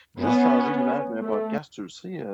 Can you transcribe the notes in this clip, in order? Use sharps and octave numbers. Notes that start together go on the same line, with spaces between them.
B3 C#4
A3